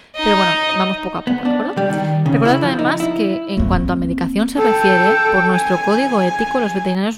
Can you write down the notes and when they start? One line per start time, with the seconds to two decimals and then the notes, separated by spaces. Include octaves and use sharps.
0.16 D#4 D#5
1.27 B3
1.45 D4
1.77 G3
1.90 D#3
2.26 C#3
2.45 E4
2.63 F3
2.79 D#4
3.00 E4
3.57 A#3 C4
4.58 A4 G5
5.53 G#5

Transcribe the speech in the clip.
pero bueno, vamos poco a poco, ¿de acuerdo? Recordad además que en cuanto a medicación se refiere, por nuestro código ético, los veterinarios